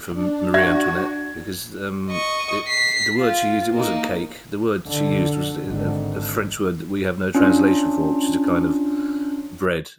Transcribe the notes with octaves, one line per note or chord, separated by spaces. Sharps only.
D4
F#4 E5 G#6
D#5 C#6
B6 C7
F4
A#3 D#4
D3
G#1 D3
C#4 D4 F4